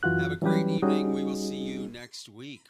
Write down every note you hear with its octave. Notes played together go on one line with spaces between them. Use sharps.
F#2 E3 F4 F#4 F#6
E3 F#3 G3 C#4 G4 B4
G3 C#4 D#4 F#4 G#4 D#5